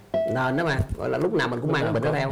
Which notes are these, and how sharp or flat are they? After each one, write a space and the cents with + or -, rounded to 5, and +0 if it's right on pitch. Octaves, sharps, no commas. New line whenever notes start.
E5 -15